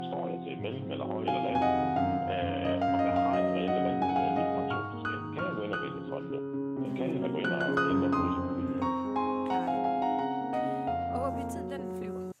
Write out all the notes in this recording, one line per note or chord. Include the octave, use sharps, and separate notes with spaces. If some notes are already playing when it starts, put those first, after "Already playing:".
Already playing: C3 F3 F#5
F3
F3
G#2
C4
F#3
C3 F5 G#5
F2 G#5
D#5 F#5
D#3
F#2 F5
F#2
F#2
F#2 D#5
F5
F#2
D#5
F#2
F5
F#3 D#5
F#3
D#5 F#5
C#3
F#2 G#5
F#5
F5 G#5
G#3
D#5 F#5
G#3
G#2 C#6 F6
A#3
D#6 F#6
D#3
F3 C#6 F6
F3
D#6 F#6
C#3
C#3
C#3
C#3
C3
F#3
A#3
F3 F#6
F#6
C#3
D#6 F#6
F#2
F2 C6 D#6
C4
C4
C4 A#5 C#6
G#3
G#5 C6
C4
F3 F#5 A#5
F5 G#5
G#3
F5 G#5
C4
F#5 A#5
C#3 F#5 A#5
A#3
D#5 F#5
C#3
F2 F5
F2
A#3
F#3
F#3
F#3